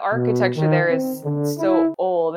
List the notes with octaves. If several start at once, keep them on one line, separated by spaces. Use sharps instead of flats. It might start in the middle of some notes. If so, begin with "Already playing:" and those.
B2
D#3
C4
D3
E4